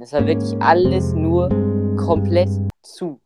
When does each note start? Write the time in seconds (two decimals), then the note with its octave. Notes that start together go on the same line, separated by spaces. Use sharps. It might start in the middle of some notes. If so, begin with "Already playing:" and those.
0.19 G#2 A#3 C#4
0.84 F2 C3 G#3 C4
1.50 G2 G#3 C4
2.16 G2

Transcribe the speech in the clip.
Das war wirklich alles nur komplett zu.